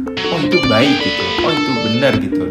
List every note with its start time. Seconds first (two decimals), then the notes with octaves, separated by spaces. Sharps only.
0.18 F#3
0.53 D5
0.82 G#4 G5
0.98 A#3 B5
1.49 A4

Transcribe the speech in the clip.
oh itu baik gitu. Oh itu benar gitu.